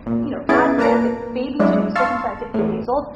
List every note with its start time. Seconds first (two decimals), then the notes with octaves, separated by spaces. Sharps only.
0.06 A#2
0.49 C#3 B3 E4 G#4 A6 D7
0.78 A#2 A#3 B4 A5 A#5 D7
1.59 F#3 G#3 D4 E4
1.95 F5 A5 C6 C#6 E6 F6
2.54 E2 A2